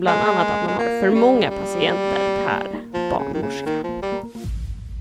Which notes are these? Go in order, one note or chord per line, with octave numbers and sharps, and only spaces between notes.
G#3
G#3
A#3
G3
G3
F3
C#3
D#3
C#3
D#3
F3
G3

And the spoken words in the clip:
Bland annat att man har för många patienter per barnmorska.